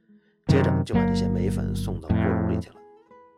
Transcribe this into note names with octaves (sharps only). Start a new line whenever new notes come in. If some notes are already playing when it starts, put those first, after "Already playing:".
F#2 C3 D#3
G1 F#3 A#3
F2 A2